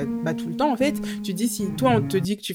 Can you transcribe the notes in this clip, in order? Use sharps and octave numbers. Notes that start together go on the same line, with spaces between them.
A#3
G#3
G#3
D#3
C#3
A#2
C#3